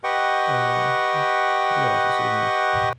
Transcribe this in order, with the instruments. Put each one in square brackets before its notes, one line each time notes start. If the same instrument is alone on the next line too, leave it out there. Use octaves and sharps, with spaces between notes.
[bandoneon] G4 B4 D#5 F#5 G5 C#6